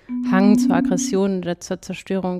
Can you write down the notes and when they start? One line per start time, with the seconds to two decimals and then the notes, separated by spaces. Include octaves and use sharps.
0.09 B3
0.26 B3
0.44 B3
0.60 C#4